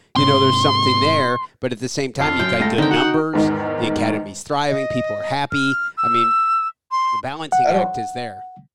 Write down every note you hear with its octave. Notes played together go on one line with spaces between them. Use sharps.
G#2 C3 C4 C6
F2 F4
F#2 G5
C#2 A3 A#6
D3 D#3 C4 D#4 G5
F#4 F#5
E2 G#2 D#3
D#5
F6
E6
C6
F#5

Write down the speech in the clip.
you know, there's something there, but at the same time, you've got good numbers. The academy's thriving. People are happy. I mean, the balancing act is there.